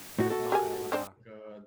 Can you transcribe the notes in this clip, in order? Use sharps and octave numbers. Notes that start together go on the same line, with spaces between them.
A2 F#4
F#4 A4
G4 A#4 G#5
C4 D4 C5